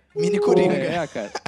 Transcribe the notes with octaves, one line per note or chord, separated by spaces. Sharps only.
G#4
F3 F#3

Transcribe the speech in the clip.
Mini Coringa. É, cara.